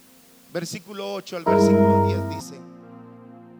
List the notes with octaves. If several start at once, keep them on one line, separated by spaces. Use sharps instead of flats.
G2 G#3 E4 A#4